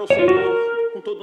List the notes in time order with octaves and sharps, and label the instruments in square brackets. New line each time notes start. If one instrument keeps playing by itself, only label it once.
[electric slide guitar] C#5
F4
F#4
A#4